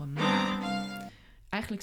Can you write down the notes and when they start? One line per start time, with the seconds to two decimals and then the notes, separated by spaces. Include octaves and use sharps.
0.17 G3 B3 C4 D4 A#5 D6
0.61 C2 F5